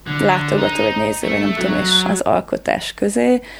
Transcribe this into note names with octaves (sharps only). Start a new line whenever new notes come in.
D3
D#4
A3
F#3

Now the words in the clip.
látogató vagy néző, vagy nem tudom, és az alkotás közé,